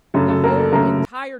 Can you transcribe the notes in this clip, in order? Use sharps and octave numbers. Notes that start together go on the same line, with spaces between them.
F#2 C#3 A3 A4
A4
A#3 A#4
A4
F#2 C#3 A3 A#4
A4